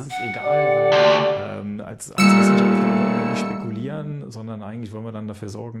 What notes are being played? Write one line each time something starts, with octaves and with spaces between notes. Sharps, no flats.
F#5
D3 G4 D5
D2
A#2 D#3 G3 A3 E6 C#7